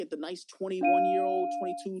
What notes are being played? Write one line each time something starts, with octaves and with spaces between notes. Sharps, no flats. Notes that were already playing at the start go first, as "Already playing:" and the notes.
D4 F5 D#7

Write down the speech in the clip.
at the nice 21 year old, 22,